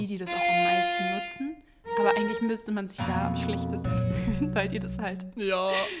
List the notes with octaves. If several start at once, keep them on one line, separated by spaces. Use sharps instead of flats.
F4
A#4
F2 B2 A#3
F2 A#2 F#3
C2